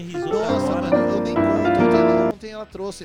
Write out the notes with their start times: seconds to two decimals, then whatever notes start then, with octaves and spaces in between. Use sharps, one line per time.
0.14 F4
0.22 G4
0.31 A4
0.39 A#4
0.48 G2 C4 C5
0.92 F3 A#3 D4 D5
1.36 G2 E4 E5
1.56 E5
1.64 F4 F5
1.79 F3 A#3
1.93 E4 E5